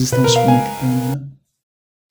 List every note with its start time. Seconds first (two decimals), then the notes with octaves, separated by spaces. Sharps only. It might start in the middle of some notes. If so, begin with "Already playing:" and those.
0.12 B2 B4
0.24 B2 A#4
0.36 F5
0.44 G#3 G#5